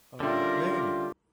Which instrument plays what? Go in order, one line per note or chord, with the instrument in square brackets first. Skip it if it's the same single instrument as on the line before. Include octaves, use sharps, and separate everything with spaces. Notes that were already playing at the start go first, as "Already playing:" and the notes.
[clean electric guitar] D3 G3 [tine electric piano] C#4 G4 E5 [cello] D4 A#4 [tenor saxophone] F4